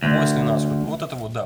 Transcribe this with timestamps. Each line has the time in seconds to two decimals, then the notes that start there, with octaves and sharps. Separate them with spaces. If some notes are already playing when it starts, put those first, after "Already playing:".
0.03 D2